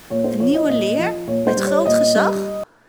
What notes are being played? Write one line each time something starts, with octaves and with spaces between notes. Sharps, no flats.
A#2 C#5
C5
F3 C#5
D#5
A#2 D#5
F3
A#2 C#5
C5
G3
C#5
A#2 D#5
G3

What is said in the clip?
Een nieuwe leer met groot gezag?